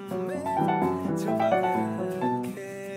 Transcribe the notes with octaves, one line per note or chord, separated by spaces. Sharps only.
F#3
F#2
A5
E3 G3 G5
F#5 A5
F#2
E3 G3
A2 E5 G5
E5 G5
F#3 D5 F#5
F#5 A5
A2
F#3
B2 A5